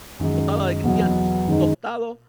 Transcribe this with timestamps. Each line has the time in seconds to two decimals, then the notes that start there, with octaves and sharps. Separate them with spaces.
0.20 F#2 D#3 G#3 D#4
0.84 E2 B2 F#3 B3
1.47 F#2 D#3 G#3 D#4